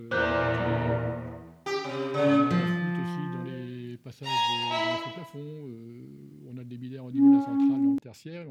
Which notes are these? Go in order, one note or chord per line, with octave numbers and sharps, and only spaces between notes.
E2 A#2 A#4 C5 F#6 G6
G4
C3
C#3
F3
G#5 A#5
E4
C#4